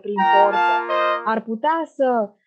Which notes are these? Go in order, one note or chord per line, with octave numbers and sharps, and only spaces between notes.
A#3 F4 G5 A#5
F5 A5
C5 D#5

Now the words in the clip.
prin forță, ar putea să